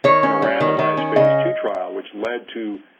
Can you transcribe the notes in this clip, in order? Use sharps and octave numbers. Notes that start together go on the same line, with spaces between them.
D#3 C#5
C#4
G3
D#3
D#3
C#4
C#3 D#5